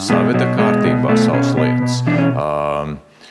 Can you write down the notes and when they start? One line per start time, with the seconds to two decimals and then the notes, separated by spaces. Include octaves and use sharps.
0.10 B2 G#3
0.34 B2 F#3
0.59 B2 G#3
0.84 B2
1.08 B2 A3
1.33 B2 C#4
1.57 B2 B3
1.82 B2
2.06 E3 D4
2.18 C#4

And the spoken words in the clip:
saveda kārtībā savas lietas. Um,